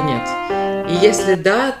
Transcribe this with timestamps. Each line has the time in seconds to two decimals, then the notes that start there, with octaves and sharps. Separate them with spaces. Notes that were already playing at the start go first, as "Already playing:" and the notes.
Already playing: C4 D#4
0.16 F4
0.50 G3 G4
0.84 G3
0.95 F4
1.18 G3 G4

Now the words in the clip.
нет? И если да,